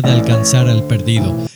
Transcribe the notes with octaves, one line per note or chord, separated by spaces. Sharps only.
A1 A2 E3 D5
C#5
D2 D3 C5
B1 A2 E3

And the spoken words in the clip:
de alcanzar al perdido,